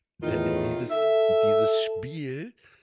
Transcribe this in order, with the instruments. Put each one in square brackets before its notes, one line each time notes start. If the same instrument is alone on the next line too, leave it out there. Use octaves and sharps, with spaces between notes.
[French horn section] E2 A2 [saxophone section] D#3 F4
[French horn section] A4 [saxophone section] E5